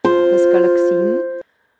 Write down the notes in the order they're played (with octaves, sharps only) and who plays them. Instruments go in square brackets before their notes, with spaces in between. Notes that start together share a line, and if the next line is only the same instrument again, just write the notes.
[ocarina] F4 [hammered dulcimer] C5